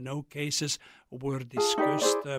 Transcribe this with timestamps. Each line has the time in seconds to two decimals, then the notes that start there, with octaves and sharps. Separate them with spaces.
1.57 F4 G#4 A5
1.78 D#4 G4 B4 D5
2.02 E4 G#4 C5 D5